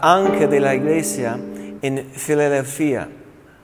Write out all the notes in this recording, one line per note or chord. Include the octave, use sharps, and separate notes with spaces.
G#3 D4 G4 G#4 A#4 D5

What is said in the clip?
ángel de la iglesia en Filadelfia.